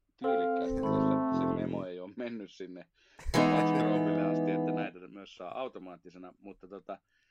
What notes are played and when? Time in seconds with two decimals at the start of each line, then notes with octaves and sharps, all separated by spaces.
0.24 C4 A4 F5 G5
0.83 G#1 A3 B5
1.31 F1
3.34 E3 G#3 B3 D#4